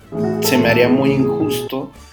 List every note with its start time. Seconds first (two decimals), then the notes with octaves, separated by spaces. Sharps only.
0.12 A2 E3 G#4
0.24 F#4
0.33 G#4
0.44 A4
0.55 A2 E3 A4
0.69 A4
0.83 G#4
0.97 A2 E3 G#4
1.19 G#4
1.40 B2 G#4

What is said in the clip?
se me haría muy injusto.